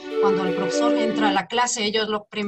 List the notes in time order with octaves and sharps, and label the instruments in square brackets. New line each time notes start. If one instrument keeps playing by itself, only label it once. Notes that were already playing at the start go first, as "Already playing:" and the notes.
Already playing: [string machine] D4 F#4
[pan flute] A4
B4
D5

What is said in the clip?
cuando el profesor entra a la clase, ellos lo,